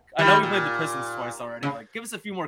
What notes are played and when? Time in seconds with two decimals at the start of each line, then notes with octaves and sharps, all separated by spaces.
0.19 D#3 G3
0.43 A#2
1.63 C#3